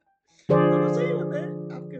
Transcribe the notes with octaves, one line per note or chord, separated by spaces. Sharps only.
D3 F3 G#4 C5 D5